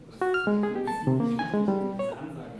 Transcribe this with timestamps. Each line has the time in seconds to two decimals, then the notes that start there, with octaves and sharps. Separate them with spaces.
0.21 F#4
0.34 F6
0.47 G#3
0.63 G#4
0.75 G4
0.87 A5
1.07 C3
1.20 A#3
1.39 G#5
1.54 G#3
1.68 G3
1.99 C#5